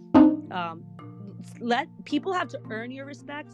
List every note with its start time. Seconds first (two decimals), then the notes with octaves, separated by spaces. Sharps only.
0.15 C4 D4 D#4